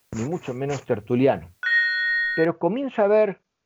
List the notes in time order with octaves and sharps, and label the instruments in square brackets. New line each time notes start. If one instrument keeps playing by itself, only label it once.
[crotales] F#6 A#6